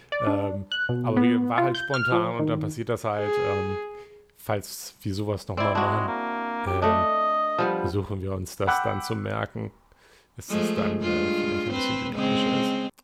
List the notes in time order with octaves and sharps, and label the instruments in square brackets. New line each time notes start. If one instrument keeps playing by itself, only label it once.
[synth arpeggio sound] D5
D4
F#6
B2
B3
F4
G6
F6
F3
D#3
[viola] G#4
[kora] C4 E4 [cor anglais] D5
[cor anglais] G#3 [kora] D4 F#4
[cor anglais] A#3
G4
[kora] A3 D4 [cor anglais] D#5
[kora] F3 G3 B3
[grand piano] F#5 G5 B5 D6 E6 F#6
[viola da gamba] F3 G#3 A3
G2 G#3 F4
C4 B4 C5
C#3 G#3 C4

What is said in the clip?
Ähm, aber wir, war halt spontan und dann passiert das halt. Ähm, falls wir sowas nochmal machen, ähm, versuchen wir uns das dann zu merken, dass das dann äh, vielleicht ein bisschen dynamischer ist.